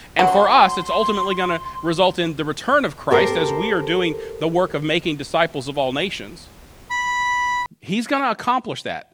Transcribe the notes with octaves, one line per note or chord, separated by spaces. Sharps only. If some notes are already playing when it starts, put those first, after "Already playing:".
F#3 C6
G4 A4 A#4 C5
B5